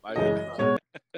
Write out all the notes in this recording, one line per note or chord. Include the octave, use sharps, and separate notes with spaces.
F#2 C#3 E3 G#3 D#5
B2 G#3 C#5